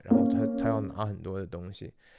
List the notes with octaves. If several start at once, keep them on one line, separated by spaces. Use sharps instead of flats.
A#3 C#4